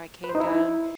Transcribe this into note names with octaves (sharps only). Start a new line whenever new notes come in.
B4
C5
D#4
E4